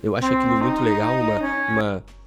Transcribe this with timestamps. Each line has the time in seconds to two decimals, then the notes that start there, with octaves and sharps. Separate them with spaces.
0.21 C4
0.61 D#4
1.42 C#4